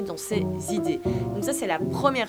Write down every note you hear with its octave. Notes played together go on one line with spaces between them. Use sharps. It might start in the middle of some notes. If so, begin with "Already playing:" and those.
Already playing: G4
F#2 D#3 F#3
F4
E4
F4
C2 A#2 F#3
E4
F2 C3 D#3 F#3